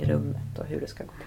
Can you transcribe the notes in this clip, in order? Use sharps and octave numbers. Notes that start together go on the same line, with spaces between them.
G#2 C#3 A3